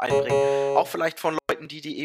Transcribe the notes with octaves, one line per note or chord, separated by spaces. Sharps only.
C#3
C#3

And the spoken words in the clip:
einbringen. Auch vielleicht von Leuten, die die